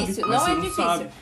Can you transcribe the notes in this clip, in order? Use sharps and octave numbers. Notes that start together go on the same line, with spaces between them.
D#6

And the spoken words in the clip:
difícil, não você é difícil. sabe.